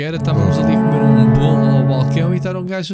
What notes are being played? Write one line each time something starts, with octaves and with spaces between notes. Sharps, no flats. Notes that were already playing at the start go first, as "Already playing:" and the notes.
F#2 C#3 A3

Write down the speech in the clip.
era. Estávamos ali a comer um bolo ao balcão e estar um gajo